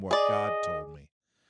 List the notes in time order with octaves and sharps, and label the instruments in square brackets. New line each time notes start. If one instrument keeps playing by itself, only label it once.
[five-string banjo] G#4 D5 [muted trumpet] D#5